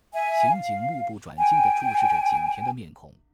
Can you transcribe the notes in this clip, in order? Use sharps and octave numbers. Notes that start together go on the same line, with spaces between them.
E5 G#5
F5
G5 G#5